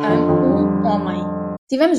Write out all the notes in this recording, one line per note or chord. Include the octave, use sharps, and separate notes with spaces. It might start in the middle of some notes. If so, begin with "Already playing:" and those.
Already playing: D3
F2
F2
G3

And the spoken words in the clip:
amo um homem. Tivemos